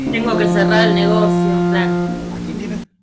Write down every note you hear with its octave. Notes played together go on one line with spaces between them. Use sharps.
D2
F3
A#1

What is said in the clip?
Y tengo que cerrar el negocio, claro. Aquí tienes